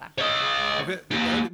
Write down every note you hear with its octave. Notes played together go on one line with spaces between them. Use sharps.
C#5 D#5
A#3 G4